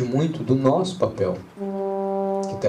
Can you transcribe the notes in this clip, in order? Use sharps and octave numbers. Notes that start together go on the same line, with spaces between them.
G3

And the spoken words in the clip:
muito do nosso papel, que está